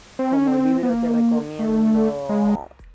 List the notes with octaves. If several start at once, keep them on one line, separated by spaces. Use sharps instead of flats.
C4
C#4
C4
B3
A#3
A3
G#3